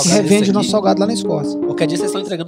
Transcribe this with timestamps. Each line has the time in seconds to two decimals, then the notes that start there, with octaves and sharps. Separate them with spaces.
0.12 D#4
0.30 G3
0.50 B3
0.69 G3
0.87 D#4
1.06 G3
1.25 G#4
1.44 D4
1.62 F4
1.82 D4
2.00 G#4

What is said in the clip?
que revendem o nosso aqui- salgado lá na Escócia. Qualquer dia vocês estão entregando